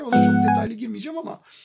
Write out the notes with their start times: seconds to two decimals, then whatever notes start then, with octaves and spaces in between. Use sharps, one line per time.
0.12 G#2 F3 G#3 B3 F#5
0.48 G#5